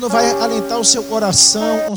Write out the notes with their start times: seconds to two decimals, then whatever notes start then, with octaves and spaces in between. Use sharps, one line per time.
0.09 C#4 G4
1.61 D#4